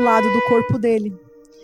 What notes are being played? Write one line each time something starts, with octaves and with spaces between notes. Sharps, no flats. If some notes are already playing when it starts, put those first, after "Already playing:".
Already playing: B4